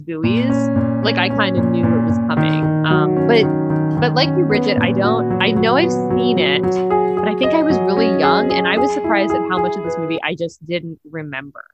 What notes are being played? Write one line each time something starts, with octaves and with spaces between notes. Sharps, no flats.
A#2
C#4
A#2
C#4
C#4
A#2
A#2
A#2
D#3
D#3
F#3
C#4
D#3
D#3
D#3
C#4
B3
A#2
F#4
F#3
F#3
B3
F#3
F#3
F#3
G#4
G#4
D#5
F#3
C#4
G#4
G#4
G#4
E4
G#4
G#4
B4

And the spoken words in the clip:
buoys, like I kind of knew it was coming. Um, but but like you, Bridget, I don't. I know I've seen it, but I think I was really young, and I was surprised at how much of this movie I just didn't remember.